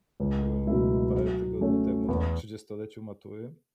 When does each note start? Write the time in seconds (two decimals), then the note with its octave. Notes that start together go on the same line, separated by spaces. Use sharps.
0.20 C#2
0.67 B2 F#3 A3 E4
1.14 F#3
1.61 A3 C#4
2.08 E2